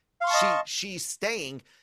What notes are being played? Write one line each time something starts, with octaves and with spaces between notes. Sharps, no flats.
D#5 F5 A5 C6 C#6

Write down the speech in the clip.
she she's staying.